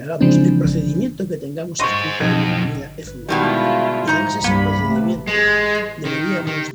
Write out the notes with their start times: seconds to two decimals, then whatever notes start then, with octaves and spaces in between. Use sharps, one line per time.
0.20 C#3 E3 F3 G#3 C4 D4
1.80 C5 D#5 C6 C#6
2.20 B1 F2 D#5 G#6
3.29 B2 D#3 G3 G#3 E4 F4
4.07 G#2 D#4 A#5
4.44 C2 G2 A#3 B5
4.84 C3 A3
5.27 G#3
6.05 D#3
6.47 D#3